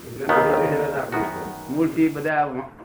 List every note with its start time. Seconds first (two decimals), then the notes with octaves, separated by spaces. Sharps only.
0.29 D#2 D#3 B3
1.12 F#2 D#3 B3 F#4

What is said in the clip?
ને. અને આપણે આપણી ઉપર. મૂળથી બધા